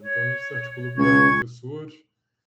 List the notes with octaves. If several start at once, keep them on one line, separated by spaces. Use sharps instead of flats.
C#5
C#2 C#6 G#6